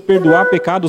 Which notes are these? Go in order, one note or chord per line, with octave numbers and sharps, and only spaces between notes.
C#5
F#4
B4